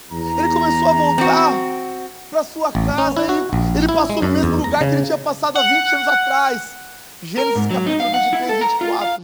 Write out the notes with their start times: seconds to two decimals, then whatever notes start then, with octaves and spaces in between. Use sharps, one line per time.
0.12 E2 A#5
1.18 C4 F#4
2.75 A1
2.98 C#4
3.17 E4
3.29 F#4
3.53 A#1
3.89 E4
4.10 G#3
4.22 F#2
4.43 E2
4.64 A#5
4.81 C#3
5.55 F#5
7.37 A#4
7.55 G#2
7.71 F#3
7.86 D#4
8.00 F5
8.14 F#5
8.33 E4
8.49 A4
8.61 A#5
8.81 F4
9.01 F5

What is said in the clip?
Ele começou a voltar para sua casa e ele passou no mesmo lugar que ele tinha passado há 20 anos atrás. Gênesis capítulo 23, 24.